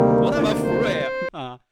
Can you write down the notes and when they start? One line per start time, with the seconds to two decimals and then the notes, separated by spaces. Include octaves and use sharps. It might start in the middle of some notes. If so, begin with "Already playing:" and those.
Already playing: D2 C3 D#3 G3 A#3 C4
0.30 D2 C3 D#3 A#3 D4
0.66 C5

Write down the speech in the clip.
多他妈福瑞啊！啊！